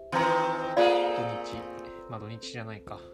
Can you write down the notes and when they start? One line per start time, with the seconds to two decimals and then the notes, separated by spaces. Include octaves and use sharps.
0.12 D#3 E3 C4 A#5
0.77 A3 A#3 F4 G#4 D5 F5